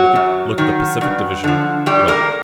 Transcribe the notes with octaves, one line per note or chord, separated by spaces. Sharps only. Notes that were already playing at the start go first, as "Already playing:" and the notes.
Already playing: F#3 F#4
F#2
D#3
G2
D3 F3
G2 G3 G4
A#3 A#4